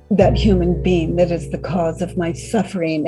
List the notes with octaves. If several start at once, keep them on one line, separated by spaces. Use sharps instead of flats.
B1 A#2 C#3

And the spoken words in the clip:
that human being that is the cause of my suffering